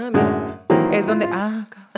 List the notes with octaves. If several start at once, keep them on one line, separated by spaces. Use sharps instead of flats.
F#2 A2 D3 F#3 G#3
D#3 E3 F#3 A#3 C4
E4 F4
F4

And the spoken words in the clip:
Ah, mira. Es donde, ah,